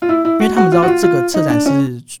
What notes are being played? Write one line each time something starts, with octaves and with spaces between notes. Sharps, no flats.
F4
E4
E4
F#4
F#4
F4
F#4
F4
F4
D#4
D4
C#4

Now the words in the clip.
因为他们知道这个策展是